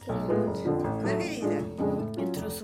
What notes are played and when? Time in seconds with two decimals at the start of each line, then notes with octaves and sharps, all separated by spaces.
0.09 B1
0.28 A2 G#3 B3 F4
0.47 F#1
0.65 F2 D3 F3
0.84 A1
1.03 A2 F#3 A3
1.21 A1
1.41 A2 G#3 D4 F4
1.59 F1
1.78 F2 C#3 G#3 D4
1.98 A2
2.17 F#3 C#4 F4
2.36 F1